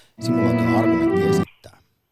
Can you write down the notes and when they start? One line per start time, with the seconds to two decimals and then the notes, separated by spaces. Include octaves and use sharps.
0.20 A#2 F#3 B3 E4
1.11 F#2 E3 G3 B3 G4